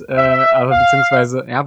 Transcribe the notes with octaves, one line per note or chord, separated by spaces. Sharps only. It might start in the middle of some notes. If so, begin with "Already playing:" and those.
E5
F5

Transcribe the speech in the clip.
äh, aber beziehungsweise, ja,